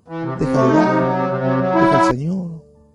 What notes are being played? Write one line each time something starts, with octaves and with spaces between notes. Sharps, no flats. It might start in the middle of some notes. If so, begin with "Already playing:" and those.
E3
C3
C3
A3
D#4
C3
F#3
C3
C3
F#3
F#3
E4
F#3